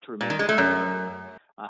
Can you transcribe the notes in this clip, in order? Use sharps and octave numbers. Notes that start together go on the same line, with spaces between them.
A#2
D#3
G#3
A3
F#2